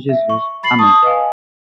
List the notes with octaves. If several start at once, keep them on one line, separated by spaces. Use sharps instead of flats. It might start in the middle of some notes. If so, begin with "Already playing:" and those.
E5
C#6
B5 A6 C7 F#7
A5 C#6 D#6
B4 D#5 F5 G#5